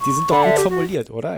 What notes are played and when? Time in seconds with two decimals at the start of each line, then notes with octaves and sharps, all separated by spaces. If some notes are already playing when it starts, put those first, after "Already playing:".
Already playing: C#6
0.31 D3 B5
0.44 E5
0.57 G4
0.69 F#4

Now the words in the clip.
die sind doch gut formuliert, oder?